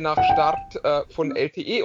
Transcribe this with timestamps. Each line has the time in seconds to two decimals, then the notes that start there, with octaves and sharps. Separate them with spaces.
0.17 F#5
0.29 G5